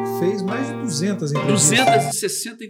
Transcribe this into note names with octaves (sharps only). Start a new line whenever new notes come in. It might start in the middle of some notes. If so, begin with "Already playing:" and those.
Already playing: A#2 A#3 G4
A#2 A#3
A#2 G3 A#3 C5
G5
F5